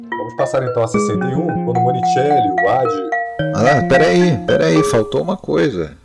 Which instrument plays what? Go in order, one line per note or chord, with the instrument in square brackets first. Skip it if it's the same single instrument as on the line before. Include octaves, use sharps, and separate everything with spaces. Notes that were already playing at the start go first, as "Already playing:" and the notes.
Already playing: [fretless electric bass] A#3
[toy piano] F4
D#5
B4
[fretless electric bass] G#3 [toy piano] G#4
[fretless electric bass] F#3
[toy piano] C#4
[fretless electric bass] F3
[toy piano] C#4
[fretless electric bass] F3
[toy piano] F#5
F#5
F#5
F5
A#4
F5
[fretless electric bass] D#3 [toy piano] C#5
[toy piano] F5
[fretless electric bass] F3
[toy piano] F5
D#4
C#5
G#4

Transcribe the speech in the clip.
Vamos passar então a 61, quando Monicelli, o Adi. Ah, peraí, peraí, faltou uma coisa.